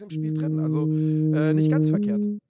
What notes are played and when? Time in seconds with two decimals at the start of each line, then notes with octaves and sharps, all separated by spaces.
0.11 D#3
1.95 G#3